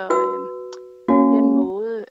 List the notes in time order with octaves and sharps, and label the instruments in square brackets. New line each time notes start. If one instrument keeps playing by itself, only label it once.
[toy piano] F#4 B4 E6
[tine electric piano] A#3 C#4 [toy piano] F#4